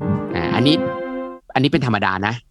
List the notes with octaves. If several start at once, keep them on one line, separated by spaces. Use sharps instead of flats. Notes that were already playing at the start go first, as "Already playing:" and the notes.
Already playing: D#3 G#3 D4
C4 F4 C5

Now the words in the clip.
อ่าอันนี้อันนี้เป็นธรรมดานะ